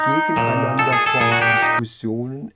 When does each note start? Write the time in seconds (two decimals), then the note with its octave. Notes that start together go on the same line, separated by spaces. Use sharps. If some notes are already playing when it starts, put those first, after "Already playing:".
Already playing: D#4
0.37 A#2
0.79 A4
0.93 G#4
1.06 A4
1.21 A#2 G#4
1.32 F#4
1.42 G4
1.62 D#4